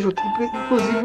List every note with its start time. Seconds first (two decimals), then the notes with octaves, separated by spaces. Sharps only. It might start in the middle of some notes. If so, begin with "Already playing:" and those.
0.18 A5
0.53 C3 C4
0.79 A3 A#4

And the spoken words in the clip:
juntos, inclusive